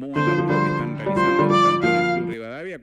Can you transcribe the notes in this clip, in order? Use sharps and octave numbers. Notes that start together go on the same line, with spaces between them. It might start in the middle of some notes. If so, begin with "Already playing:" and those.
D3 C5
F3
F3
D3 G3 C5
G3
F3 C5
F3
D3 G3
F3 D5
F3 A#3 F5